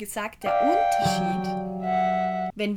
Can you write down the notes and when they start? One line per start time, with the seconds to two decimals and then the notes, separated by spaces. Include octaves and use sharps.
0.46 D5 E5 F5 G5
1.02 F#3 G4
1.83 E5 F#5